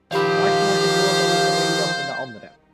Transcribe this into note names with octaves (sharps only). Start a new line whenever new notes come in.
D#3 F3 G4 C5 F5 B5